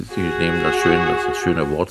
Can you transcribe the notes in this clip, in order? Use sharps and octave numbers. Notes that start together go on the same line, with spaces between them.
F#4 G#4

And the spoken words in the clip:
Sie nehmen das, schön, das, das schöne Wort